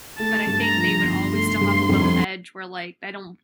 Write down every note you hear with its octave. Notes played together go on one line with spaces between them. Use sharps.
A3 A5
G2
A#5
F3
G1 C6
A3
G2
F2